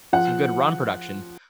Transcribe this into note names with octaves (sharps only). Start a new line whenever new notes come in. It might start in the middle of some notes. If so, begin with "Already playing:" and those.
F3 F#5